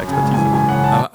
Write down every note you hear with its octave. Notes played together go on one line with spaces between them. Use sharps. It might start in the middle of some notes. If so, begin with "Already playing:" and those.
Already playing: F#2
C#3 G#5
G#1
E3 G#5
F#2 G#5
C#3 F#5
A5